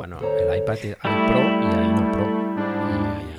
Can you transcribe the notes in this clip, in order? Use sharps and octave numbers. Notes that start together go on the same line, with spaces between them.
D2 A4 C5 C#5 A#5
G3 A3 E4
G#2 D4